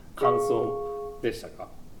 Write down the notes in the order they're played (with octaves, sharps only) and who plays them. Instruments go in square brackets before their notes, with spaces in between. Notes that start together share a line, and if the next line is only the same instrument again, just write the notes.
[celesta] G#4 F5 C#6